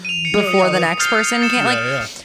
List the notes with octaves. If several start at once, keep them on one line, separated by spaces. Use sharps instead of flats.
D#7 F7
C#7
D#6 C#7
D#6 F6 G6 A6 C7 G7
A6 C#7 E7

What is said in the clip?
before yeah, the like- next person can Yeah, like yeah.